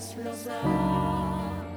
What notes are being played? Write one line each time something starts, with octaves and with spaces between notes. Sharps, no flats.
C#2 C#3 F#3 D#4 B5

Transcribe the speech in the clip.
сльозах,